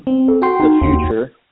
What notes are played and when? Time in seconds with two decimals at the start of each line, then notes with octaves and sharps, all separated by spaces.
0.07 C4
0.28 A4
0.42 F#4 G5 C6
0.60 D#4
0.81 D#2